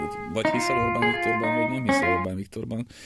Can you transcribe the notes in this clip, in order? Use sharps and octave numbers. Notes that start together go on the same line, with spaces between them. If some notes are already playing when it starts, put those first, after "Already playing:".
Already playing: G#4
D#4
F4
G#4
F4
D#4
C#4
F4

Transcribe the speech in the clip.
vagy hiszel Orbán Viktorban, vagy nem hiszel Orbán Viktorban,